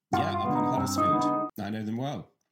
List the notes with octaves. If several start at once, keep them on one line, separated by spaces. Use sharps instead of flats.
G2 F4
F4
D3 G#3 B3
D#4
G2 C4
D#4
D3 G#3 B3
D#4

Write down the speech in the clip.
Yeah, up in Huddersfield. I know them well.